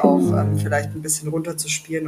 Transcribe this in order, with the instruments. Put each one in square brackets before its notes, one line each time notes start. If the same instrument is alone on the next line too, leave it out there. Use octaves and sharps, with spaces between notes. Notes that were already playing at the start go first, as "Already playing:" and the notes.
[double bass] G#2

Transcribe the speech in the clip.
genau. auch ähm, vielleicht ein bisschen runterzuspielen.